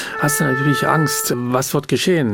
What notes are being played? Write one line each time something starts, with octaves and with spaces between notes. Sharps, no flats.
A4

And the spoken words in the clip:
hast du natürlich Angst, was wird geschehen.